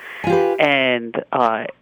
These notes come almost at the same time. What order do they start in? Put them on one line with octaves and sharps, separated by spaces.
G#5 F4 G4 B4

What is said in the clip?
and uh,